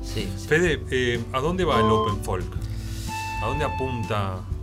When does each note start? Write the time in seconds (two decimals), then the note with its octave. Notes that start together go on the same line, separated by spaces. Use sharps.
1.71 A3 C6
3.07 A5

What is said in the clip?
Sí, sí. Fede, eh, ¿a dónde va el Open Folk? ¿A dónde apunta